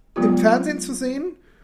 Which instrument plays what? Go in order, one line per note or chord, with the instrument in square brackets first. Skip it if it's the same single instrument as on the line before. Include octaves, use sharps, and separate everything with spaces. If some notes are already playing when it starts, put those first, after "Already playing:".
[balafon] F#3 G#3 B3 F4 G4